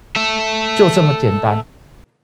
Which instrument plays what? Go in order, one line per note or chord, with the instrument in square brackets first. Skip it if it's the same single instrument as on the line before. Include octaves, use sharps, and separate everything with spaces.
[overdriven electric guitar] A4 E5